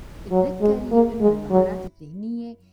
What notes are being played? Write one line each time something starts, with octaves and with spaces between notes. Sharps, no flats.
F#3
G#3
A#3
G#3
F#3